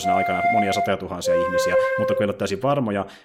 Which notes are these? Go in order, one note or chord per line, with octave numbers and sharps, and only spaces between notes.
F5
C5